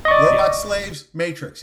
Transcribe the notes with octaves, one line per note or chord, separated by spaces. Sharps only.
D5 D#5 C#6 D6